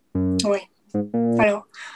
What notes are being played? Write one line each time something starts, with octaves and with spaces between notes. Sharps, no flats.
F#2
G#2
A#2